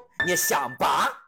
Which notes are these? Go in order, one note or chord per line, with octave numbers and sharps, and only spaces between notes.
A6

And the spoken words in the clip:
你想拔